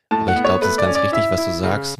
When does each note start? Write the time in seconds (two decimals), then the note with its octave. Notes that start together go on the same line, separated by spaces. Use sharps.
0.11 A2 A5
0.28 F#5
0.36 B3
0.45 C#5
0.62 A3 B4
0.78 D5
0.86 C#4
0.95 D5
1.12 E4 E5
1.38 E4
1.63 C#3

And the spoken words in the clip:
Aber ich glaube, es ist ganz richtig, was du sagst.